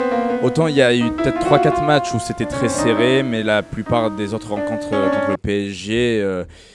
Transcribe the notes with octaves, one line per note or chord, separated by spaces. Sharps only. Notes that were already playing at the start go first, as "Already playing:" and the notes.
Already playing: B3 C4
A#3
B3
D#4
E4
F4
F#4
F4
F#4
F4
D4
C#4
C4
C#4
D4
D#4
E4
D#4
D4
C#4
D4
C#4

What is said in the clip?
Autant il y a eu peut-être 3-4 matchs où c'était très serré, mais la plupart des autres rencontres contre le PSG, euh,